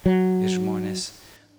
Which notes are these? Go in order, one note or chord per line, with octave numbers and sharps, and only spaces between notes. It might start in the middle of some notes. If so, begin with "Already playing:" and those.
F#3